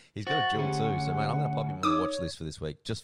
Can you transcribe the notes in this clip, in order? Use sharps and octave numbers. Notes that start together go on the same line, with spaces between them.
F#4 C5 E5 A6
D2 C#4 G4 G#4 F#5
D#4 C#5 D6 D#6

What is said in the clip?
he's got a jewel too. So, mate, I'm going to pop him on the watch list for this week just